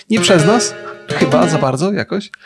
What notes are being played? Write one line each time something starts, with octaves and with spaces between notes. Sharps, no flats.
F3
G3
G#3
D3
C4
B3
G#3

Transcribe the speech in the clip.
Nie przez nas, chyba za bardzo jakoś.